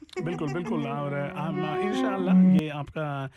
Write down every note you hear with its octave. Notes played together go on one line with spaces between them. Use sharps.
B3
A#3
F#3
F#4
C4
F#3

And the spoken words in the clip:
बिल्कुल बिल्कुल। और इंशाल्लाह ये आपका